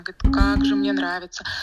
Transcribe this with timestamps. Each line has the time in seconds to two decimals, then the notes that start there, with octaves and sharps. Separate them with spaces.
0.24 C#4
0.40 C#4
0.56 C#4